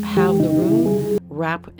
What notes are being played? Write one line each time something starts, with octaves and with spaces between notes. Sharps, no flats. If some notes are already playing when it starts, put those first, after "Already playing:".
Already playing: G#3
E3 G4
C#3 D#4
C#3 E4
G3 G#4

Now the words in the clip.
have the room, wrap